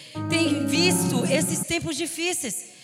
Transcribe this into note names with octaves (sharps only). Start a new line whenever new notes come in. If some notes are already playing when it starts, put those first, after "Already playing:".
G#2 D#3 G#3 D#4
D#4
C#4
F3
F#3
C3 E3 G3 C4